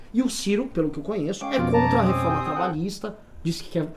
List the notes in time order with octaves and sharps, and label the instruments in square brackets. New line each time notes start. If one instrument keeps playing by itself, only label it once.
[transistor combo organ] G#3 C#4 D6 [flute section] F5 G5 C#6
[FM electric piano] F2 B2 [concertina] F4 [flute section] A#4
[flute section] B4 C#5 [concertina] A5 A#5
[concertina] C4 [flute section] C5 G#5 D#6
[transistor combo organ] G4 G5
A4 F#5 G5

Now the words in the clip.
E o Ciro, pelo que eu conheço, é contra a reforma trabalhista, disse que quer.